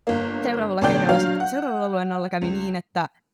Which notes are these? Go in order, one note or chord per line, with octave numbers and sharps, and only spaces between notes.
G1 A#3
A1 B2 D3 D5 G5 G6
A#1 F#3 D4 F5
F#5
C#2